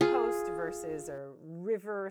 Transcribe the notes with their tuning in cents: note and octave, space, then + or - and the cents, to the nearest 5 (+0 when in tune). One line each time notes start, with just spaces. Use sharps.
F4 +0 G#4 +0